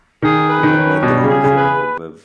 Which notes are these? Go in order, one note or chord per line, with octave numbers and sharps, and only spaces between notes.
D#3 G#4
B4
D#3
C#4
B2 G3
C#3
G#4
C#3
B4